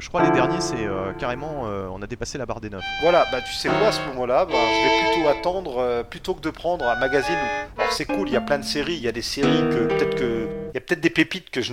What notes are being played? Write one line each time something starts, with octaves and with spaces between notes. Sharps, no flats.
D3 F3 E4
G5
D#3 F#3 E4 C5 C#5
E4 A4
F#5
D4 G#4 G#5
A3 A#3 B4
D4 C5 G#5
A3 F5
D#3 E3 B3 E4
G3 G4